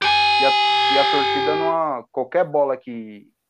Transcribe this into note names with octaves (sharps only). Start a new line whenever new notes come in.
G4 G#5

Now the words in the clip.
e a, e a torcida numa. Qualquer bola que,